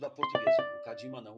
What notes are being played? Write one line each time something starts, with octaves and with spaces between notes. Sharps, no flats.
C6
D5
E5
D5